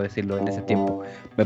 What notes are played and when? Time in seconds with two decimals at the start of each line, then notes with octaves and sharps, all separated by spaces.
0.37 G2
0.68 G2